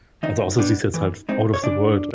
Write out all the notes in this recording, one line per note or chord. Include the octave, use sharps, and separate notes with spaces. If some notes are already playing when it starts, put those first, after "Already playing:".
D#3 D#4 D#5
G3 B3 D4
E3
G#3 C4 D#4
C#5
C#3 D4 D5